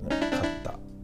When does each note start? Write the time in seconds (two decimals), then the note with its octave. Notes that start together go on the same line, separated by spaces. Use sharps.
0.11 C#4 D#4
0.22 D4 E4
0.32 C4 D4
0.43 D4 E4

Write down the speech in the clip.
買った。